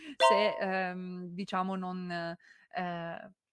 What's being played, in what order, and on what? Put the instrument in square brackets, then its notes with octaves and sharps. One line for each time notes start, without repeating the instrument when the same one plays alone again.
[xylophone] C5 E5 A#5 C6